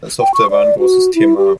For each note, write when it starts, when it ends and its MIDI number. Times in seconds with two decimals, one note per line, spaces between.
0.21 0.31 79
0.34 0.46 85
0.51 0.75 74
0.79 1.13 66
1.15 1.34 64
1.38 1.52 67